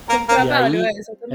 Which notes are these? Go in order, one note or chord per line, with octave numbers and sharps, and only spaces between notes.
A#3 A#4
A#3 A#4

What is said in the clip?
Com o trabalho, aí, é, exatamente.